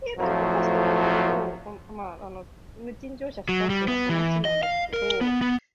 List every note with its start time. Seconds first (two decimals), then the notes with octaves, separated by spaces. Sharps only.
0.19 F2 A2 F3 F#3 A3
3.49 F#3
3.70 G3
3.88 B3
4.09 E3
4.45 D#5
4.63 F5
4.93 A#4
5.21 B3
5.41 B3